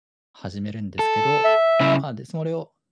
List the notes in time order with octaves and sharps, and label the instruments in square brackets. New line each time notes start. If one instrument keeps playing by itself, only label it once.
[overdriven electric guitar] A4
[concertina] E5
[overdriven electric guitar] C#3 E4